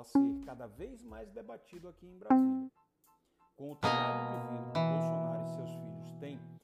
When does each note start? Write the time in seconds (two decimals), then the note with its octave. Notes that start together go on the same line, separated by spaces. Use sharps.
0.15 C#4
2.30 C4
3.83 B2 A#3 D#5 G#5 A#5
4.75 E3